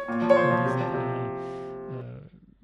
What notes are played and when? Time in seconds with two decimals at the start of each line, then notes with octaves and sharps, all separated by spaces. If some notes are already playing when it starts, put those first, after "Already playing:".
Already playing: C#5
0.08 A#2
0.22 F3
0.30 C#5
0.36 A#2 C5
0.51 F3
0.66 C3
0.80 F3
0.94 C3